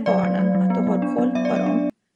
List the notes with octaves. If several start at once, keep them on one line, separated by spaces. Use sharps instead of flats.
F#3 D5
F#3
F#3
F#3
B3
F#3
D4
F#3
F#3 E5
D5
F#3
E5
D4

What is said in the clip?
barnen, att du har koll på dem.